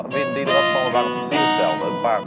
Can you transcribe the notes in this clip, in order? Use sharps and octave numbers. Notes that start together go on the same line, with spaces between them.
C#5
F4 D#5
B3 F#4
D#4 F#5
B4